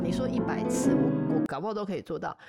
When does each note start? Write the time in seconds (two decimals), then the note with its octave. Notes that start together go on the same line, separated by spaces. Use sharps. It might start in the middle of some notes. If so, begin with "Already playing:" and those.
Already playing: C2 A#2 F#3 C4
0.37 A2 F3 A3
0.65 B3
0.74 C4
0.83 C#2 C3 D#3 G3 B3 C#4
1.29 F3 A#3 C#4 D#4